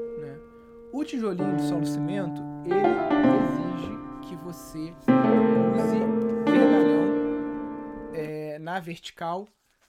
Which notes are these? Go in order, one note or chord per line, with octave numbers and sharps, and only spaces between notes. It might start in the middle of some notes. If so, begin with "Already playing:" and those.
Already playing: A#3
D3 D4
G4
F4
E4
D4
C3 C4
C3 C4
A3
A#3
C3 C4
A3
A#3
D4
C4
A#3